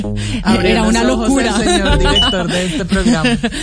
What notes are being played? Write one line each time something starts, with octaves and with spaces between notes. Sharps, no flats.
G#2
G#1 F4 F#4 G5
D2 G4 C5 A5
F5 F#7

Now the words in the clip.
era los una ojos locura. el señor director de este programa.